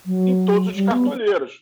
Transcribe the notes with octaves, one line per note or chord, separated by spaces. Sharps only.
F#3
G3
B3